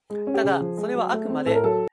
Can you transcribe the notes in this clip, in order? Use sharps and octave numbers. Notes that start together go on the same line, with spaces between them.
G#3
C#4
G4
C#3 G#4
F3
G#3
F#3
A3
C4
A2 A4
A#4
F#3 A4